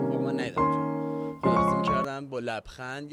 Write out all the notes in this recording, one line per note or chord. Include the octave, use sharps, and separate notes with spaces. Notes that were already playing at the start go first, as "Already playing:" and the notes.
Already playing: C3 D#3 G3 A#3 C#4
D#3 A#3 C#4 C6
C#3 F3 G#3 C#4 C6
C#6
C6
C#6